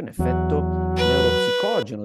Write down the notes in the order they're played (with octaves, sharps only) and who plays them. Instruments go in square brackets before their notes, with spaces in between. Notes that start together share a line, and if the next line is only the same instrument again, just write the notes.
[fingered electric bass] E2 [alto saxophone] F#3
[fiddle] B4